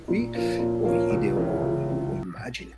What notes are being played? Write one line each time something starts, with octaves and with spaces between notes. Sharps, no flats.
A#2
F3 A#3 C#4 F4
A#2
F3 A#3 C#4 F4
C#2
C#3 E3
C#2
C#3 E3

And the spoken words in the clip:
qui, o video o, o immagini,